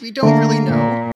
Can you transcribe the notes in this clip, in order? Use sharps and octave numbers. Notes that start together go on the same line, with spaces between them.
D3 A3 A#3
A#2